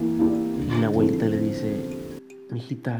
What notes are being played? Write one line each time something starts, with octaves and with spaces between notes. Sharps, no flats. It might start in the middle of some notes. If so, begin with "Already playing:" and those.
Already playing: E3 A#3
A#3 E4 G4 D5
D3
F3 C4 E4 A4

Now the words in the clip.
Y la abuelita le dice, mijita,